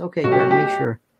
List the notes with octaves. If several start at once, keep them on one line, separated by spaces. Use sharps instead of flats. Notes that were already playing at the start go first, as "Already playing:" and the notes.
B2 F#3 A3 F#4
G4
F#4
G4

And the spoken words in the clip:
Okay, good. Make sure.